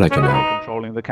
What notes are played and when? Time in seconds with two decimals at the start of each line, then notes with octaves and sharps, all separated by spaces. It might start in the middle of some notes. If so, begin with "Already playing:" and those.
0.11 C#4
0.17 D#5
0.22 F#4
0.28 B4
0.33 D#4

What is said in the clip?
la caméra.